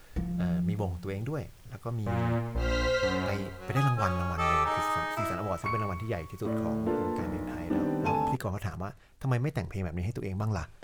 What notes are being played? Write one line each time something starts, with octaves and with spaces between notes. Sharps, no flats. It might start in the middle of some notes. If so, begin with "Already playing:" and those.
F3
A#2
A#1 C5 F6 B6
F#2
F#3
G#5 D#6
C#4
G4 A4 D#5
D#4 G#4
E4
C#6 C#7
A2 D5
A#3 D4 F4 A4 B4
B1
D#3 G3 B3 C4 D4
D2 C3 A4 G#5 A5 D#7